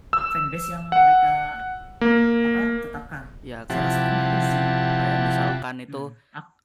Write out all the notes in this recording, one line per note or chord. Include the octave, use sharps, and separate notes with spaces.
E6
F#5
A#3
C3 F3 E4 G4 F#5 A5